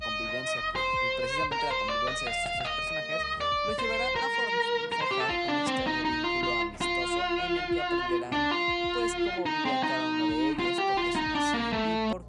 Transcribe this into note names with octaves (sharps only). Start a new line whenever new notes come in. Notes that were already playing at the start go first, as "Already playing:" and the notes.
D#5
C5
A#4
C5
D5
D#5
F5
F5
F5
D#5
D5
C5
A#4
A#4
C5
G4
A4
F4
D4
C4
D#4
D#4
F4
F4
F4
D4
F4
D#4
C4
D#4
F4
G4
F4
D#4
D4
A#3
A3